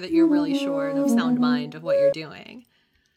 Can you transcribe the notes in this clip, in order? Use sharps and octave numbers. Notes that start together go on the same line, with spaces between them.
E4
D4
C#4
A#3
B3
B3
C#5